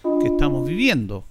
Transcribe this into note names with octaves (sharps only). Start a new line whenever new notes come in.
D4 F4 D#5 B5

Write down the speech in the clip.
que estamos viviendo.